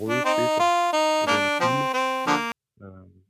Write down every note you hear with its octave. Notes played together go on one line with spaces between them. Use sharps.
D4
C4 D#4
F4
D#4
A#3 D4
F3 C4
C4
D3 F3 A#3